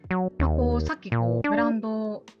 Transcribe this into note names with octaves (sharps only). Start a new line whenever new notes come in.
F#3
D#2
A#2
D4